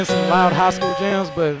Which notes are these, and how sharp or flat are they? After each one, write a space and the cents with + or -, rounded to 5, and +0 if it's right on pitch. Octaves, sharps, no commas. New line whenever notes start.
F#3 +0 B4 -15
C#5 -15 G5 +30